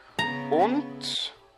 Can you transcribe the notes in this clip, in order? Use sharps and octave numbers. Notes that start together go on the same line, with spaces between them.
C#3 B3 A#5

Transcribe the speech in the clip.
Und,